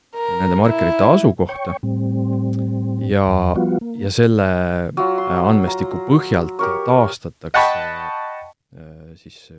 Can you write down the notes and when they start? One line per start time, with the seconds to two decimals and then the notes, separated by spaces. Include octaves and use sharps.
0.15 A#4
0.65 E4
1.49 C#5 G5 C#6
1.83 A2 G3 C4
3.28 E2
3.56 F3 G3 B3 F4 F#4
3.81 A#3
4.97 F#3 F4
5.18 C6
5.67 A#5
6.59 G4 A#4 C#5
7.54 D#5 F#5 G5 A5 B5 C#6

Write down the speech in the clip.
nende markerite asukohta ja, ja selle Äh, andmestiku põhjalt taastatakse äh, siis